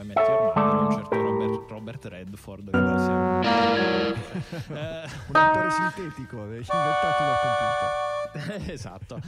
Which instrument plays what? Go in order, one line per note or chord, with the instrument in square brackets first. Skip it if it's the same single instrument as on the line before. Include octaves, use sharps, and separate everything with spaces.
[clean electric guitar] A4 C#5 E5
D2 G#3 A3 A4 D5
A2 G4 A#4
[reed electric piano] F#2 B3 F6 [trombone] F#3
[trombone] A#3 [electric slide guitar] E4 A#4 D5
[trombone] F#3 [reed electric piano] G#6
[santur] D#4
[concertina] D5 [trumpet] F#5 [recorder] C#6